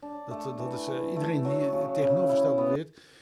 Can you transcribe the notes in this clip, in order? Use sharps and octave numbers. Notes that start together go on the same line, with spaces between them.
D4
A3
E3
E3
A3
F#3
C#3
C#3
E4
B3